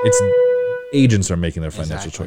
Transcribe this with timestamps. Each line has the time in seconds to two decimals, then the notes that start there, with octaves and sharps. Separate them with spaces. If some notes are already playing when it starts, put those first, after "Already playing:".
Already playing: B4